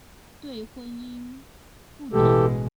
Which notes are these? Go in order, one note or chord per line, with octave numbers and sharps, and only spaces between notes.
A1 B2 E3 G#3 G4 A4